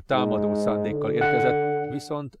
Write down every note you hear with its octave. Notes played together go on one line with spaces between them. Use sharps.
G#2
D3
F#5